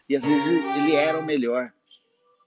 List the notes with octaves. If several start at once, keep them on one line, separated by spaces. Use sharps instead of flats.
C#3 A#4
G4